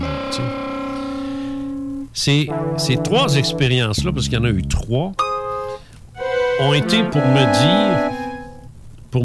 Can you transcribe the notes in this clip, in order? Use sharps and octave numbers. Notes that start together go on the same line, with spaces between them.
C#4 C5 C#5
D3 E3
C#2
G#4 C5 D#6
B4 C5 F#5
F3 A3
B3 C4 D4 E5 G#5